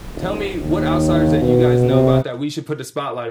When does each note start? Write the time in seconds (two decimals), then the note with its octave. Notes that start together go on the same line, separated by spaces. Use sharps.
0.15 D#1
0.60 D#2
1.41 B2
1.89 C3